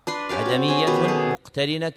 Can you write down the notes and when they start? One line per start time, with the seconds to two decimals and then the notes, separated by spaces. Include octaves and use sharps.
0.07 D4 B4 C6
0.29 C#4 G4 D5 F5
0.46 C4 F#4
0.68 C#4 G#4
0.87 B2 D#3 G4 B4
1.04 G#4 A4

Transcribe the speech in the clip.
عدمية مقترنة